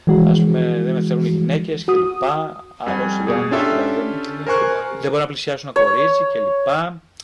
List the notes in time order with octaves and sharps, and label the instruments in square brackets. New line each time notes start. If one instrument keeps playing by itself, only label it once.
[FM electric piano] E3 F3 G#3 F#4
F#4 D#6
[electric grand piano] F2 G3 F#5 G#5
B2 G#4
C#4 D4 F4 G4 A4 E5
A#4 C5 G#5 C#6 F#6
[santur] C#5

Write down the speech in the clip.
Α πούμε, δεν με θέλουν οι γυναίκες κλπ. Α, Όσοι οι άντρες που λένε δεν, Που είναι ντροπαλή. δεν μπορούν να πλησιάσουν ένα κορίτσι κλπ.